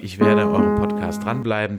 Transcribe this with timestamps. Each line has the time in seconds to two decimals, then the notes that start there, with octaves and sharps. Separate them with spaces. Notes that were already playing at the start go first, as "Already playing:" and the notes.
0.21 G#3
0.58 G#3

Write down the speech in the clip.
Ich werde eurem Podcast dranbleiben.